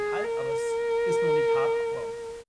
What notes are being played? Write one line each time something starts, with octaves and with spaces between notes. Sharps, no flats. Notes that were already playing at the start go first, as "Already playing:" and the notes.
Already playing: G#4
A#4